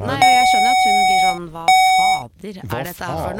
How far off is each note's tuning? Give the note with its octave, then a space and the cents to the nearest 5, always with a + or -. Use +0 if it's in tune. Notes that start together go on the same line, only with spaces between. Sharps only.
F#5 +20
F#5 +25